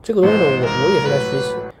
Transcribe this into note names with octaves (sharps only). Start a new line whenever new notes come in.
A#1 G#2 E3 G#3 C5
A#4
A1 A2 F#3 B4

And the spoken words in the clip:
这个东西呢，我我也是在学习，